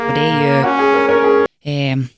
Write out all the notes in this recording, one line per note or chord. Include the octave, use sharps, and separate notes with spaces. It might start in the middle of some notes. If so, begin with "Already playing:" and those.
Already playing: A#3 G#4
C#4 F#4
G#4
A#4
C#4 A#4
G#4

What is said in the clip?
Och det är ju, eh,